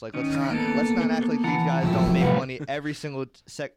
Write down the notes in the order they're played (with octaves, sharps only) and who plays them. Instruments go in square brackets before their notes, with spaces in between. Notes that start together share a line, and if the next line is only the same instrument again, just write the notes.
[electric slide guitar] D#3 C#4 D#4
A#3 B3 A4
[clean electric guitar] E3 [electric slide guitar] F#5 A5 A#5
[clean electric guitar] F#2 A2 F3 [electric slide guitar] C3 E4
[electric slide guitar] E3 G3 [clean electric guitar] B4 F5 F#5